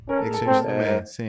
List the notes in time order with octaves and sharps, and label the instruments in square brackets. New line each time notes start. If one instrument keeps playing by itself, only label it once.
[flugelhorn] C#4 [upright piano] A#4
[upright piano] A4
G#4
A4
[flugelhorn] C4 [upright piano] A4
[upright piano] A#4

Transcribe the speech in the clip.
Exchange uhum. também, é, sim.